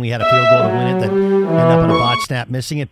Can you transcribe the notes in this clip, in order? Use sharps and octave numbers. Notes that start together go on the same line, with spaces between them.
E5
F#3
G3
E3
C#6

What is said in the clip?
We had a field goal to win it that ended up on a botch snap, missing it.